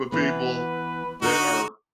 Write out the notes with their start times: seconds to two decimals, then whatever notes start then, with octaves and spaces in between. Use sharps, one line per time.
0.12 E3 B3 B4
1.22 D3 D#4 F#4 A#5